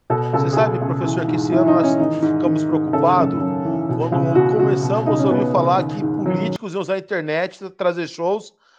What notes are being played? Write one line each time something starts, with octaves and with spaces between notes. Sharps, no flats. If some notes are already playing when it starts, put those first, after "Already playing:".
B2 A4
C#2 A4
G#4
B2 A4
C#2
E3
G#2
E3 E4
D#4
G#2
C#4
D#3 D#4
G#2
D#3
G#2
C#3 A4
F#2
F#2
E3
B2
C#2
B2 F#4
C#2 F#4
B2
C#2 D#4
C#4
B2 B3
C#2
D#3
G#2
D#3 F#3